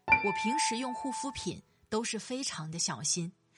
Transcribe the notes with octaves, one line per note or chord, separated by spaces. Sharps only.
A5 D7